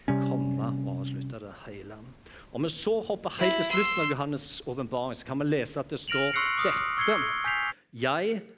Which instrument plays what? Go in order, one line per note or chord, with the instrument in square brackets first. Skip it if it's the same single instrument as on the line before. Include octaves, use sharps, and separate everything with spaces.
[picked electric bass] C3 G3 C#4
[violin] E4
C6 E6
[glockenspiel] F6 A#6 D7 F7 F#7
C6 C#6 E6 F#6 C7 C#7
D6 D#6 F6
C#6 E6 G#6 C7 C#7 G7
G#5 G6 B6 C7 F7